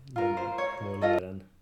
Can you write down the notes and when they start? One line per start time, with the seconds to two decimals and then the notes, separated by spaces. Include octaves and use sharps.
0.16 F4 A#4
0.37 C5
0.58 C#5
1.01 F4 A4 D#5